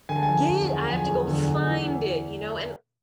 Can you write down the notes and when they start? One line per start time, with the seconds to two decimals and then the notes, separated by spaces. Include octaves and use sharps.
0.09 D3 G#5
0.16 A5
0.23 G#5
0.29 F3
0.48 E2
0.68 E2
0.88 F3 G#5
1.08 E2
1.28 D3
1.47 E2
1.67 E3
1.87 E3